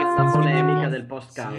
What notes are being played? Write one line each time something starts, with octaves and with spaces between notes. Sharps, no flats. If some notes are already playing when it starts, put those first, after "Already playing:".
Already playing: F4
C#3
D#3
F#4